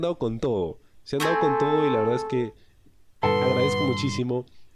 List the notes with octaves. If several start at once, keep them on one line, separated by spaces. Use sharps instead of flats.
A3 C4 G#4 A4
G2 A#2 D3 B3 A4 C6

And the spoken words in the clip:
dado con todo. Se han dado con todo y la verdad es que agradezco muchísimo